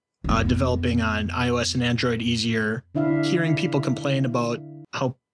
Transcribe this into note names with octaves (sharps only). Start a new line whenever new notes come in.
F2 B3
D3 D4 E4 E5 F5